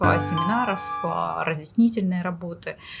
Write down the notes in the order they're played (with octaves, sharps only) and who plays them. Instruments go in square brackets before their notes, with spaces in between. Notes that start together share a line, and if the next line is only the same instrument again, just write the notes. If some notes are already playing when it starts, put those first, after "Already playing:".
[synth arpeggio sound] G2 [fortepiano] D3 B3 [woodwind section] G#5 D6 [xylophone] F#6
[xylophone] C6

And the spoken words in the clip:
семинаров, разъяснительной работы,